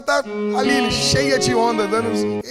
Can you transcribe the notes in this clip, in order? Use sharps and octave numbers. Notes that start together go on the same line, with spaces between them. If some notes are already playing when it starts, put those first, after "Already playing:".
G#3
B3
C#3
F#4
D#4
G#2